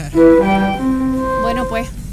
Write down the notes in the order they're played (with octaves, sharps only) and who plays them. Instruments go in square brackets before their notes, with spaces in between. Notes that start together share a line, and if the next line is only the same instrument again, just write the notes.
[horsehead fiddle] E4 B4
G3 G5
C4
C5